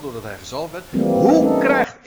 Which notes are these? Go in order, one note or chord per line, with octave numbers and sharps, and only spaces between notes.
E3 F3 G3 A3 A#3 C4
A3 C#4 D#4 A4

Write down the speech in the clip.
doordat hij gezalfd werd. Hoe krijgt